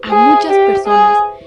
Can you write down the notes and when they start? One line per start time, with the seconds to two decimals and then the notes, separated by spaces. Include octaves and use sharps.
0.11 G#4
0.49 G4
0.87 G#4